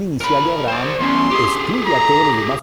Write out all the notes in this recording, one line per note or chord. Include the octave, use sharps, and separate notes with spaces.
A#4 B5
C5 D5
E2 C#4 C6
G4 G#4
A#5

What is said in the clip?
inicial de Abraham excluye a todos los demás